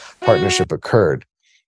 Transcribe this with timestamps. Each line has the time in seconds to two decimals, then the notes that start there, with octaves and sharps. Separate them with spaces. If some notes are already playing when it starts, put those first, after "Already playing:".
0.23 F#4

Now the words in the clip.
partnership occurred.